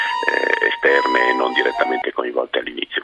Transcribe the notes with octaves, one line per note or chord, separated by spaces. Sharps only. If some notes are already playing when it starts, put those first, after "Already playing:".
Already playing: A#5
B5
B5
G5
A#5
F5
F#5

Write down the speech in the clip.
eh, esterne e non direttamente coinvolte all'inizio.